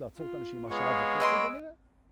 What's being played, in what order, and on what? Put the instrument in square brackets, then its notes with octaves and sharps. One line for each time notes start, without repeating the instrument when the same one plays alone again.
[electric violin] F4
[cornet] G#3 [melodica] B3 C#5 [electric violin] F5 C#6
[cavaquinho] B4 D#5 C6 [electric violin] E6 D7